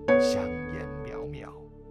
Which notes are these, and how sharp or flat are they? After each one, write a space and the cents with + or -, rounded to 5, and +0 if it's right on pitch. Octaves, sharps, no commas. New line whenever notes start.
B3 +0 C#5 +0